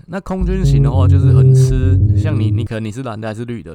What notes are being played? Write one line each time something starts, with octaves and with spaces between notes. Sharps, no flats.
G#1
C#3
F#2
C3
F1
F#2
G#2